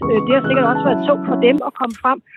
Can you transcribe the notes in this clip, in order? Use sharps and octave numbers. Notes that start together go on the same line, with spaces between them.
C#3 E3 G#3 B3 C#6
C#6
E6
C#3 E3 G#3 B3 F#6
E6
F#6
A5
F#3 C#4 E4
F#3 C#4 E4